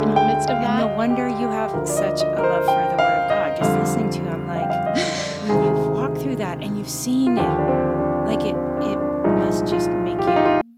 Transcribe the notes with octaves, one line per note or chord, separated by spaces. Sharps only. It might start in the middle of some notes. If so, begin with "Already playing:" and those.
Already playing: D2 D3 G#3
G5
F5
D#5
G4
G4
D2 D3 F3 A#4
D5
D#5
D#5
A#4
C5
G5
F5
D#5
F2 D3 G3 F5
F5
G5
F5
D#5
D5
D2 C3 D#3 G#3 G#4
F4
D#2 D3 F3 G4
D4
C4
C4
D4
D4
C4
D4
D4
C2 A#2 F3 G#3 D#4
F4
G4
F4
D#4
F4